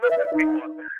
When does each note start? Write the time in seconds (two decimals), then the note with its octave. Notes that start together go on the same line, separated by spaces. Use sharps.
0.03 B4
0.10 E5
0.18 D5
0.26 E5
0.33 D#4